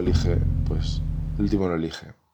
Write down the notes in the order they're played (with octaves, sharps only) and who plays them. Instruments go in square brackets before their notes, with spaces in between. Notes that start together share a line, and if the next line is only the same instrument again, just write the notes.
[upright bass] F1 D#2